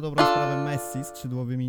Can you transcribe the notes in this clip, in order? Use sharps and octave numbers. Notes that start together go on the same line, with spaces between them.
D4 F4 A4